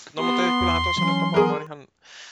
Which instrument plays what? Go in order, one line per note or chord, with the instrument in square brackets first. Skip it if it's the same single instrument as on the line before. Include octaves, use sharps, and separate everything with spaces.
[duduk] B3 [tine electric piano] G4 [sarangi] C6
[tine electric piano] E2
[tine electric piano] E3 F#3 [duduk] C#4
[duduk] B3 [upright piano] G#4 A#4